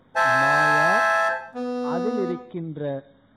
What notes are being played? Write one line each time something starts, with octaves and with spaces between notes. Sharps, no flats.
C5 E5 G#5 A5
B3